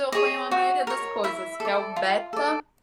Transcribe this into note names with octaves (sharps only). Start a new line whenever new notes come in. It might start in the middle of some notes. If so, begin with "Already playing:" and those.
G#4 C#5 D#5
F#4
A#4 C#5
E4 E5
A4 D5
F4
A4 D5